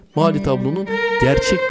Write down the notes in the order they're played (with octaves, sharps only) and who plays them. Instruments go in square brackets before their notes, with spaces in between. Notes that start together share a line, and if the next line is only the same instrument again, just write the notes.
[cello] G3
A#4
C5